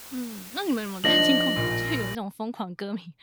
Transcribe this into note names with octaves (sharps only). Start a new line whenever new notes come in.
F3 D4 D#4 A#6 F#7
A#1 A#2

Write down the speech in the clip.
嗯，那你们有没有担心过，就是有那种疯狂歌迷